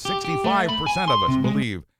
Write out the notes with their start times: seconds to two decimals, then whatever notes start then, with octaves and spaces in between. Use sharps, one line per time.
0.05 G4
0.25 G4
0.44 A3
0.69 B5
0.86 G#5
1.08 C6
1.28 C3
1.44 G#3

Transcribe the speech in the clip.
65% of us believe